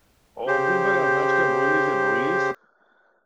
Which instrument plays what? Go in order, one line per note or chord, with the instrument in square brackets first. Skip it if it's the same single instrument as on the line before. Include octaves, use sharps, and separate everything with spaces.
[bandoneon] C#3 G4 C5